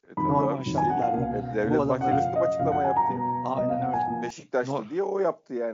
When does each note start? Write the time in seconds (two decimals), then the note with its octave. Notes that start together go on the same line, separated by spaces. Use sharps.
0.17 F2 D#3 F#3 B5
0.66 F2 D#3 F#3
0.78 G#5
0.90 F#5
1.02 F5
1.14 C#2 B2 A#3 F5
1.63 C#2 B2 A#3
2.01 F#5
2.11 F#2 C#3 F3 F5
2.36 D#5
2.59 F#2 C#3 F3 F5
2.72 F#5
2.85 G#5
2.96 A#5
3.08 B2 F#3 B3
3.56 B2 F#3 B3 D#5
3.69 F5
3.81 F#5
3.93 G#5
4.07 F3 A#3